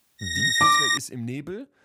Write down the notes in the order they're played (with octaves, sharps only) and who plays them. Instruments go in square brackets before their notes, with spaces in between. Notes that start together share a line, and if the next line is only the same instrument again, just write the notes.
[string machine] A#6
[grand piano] D6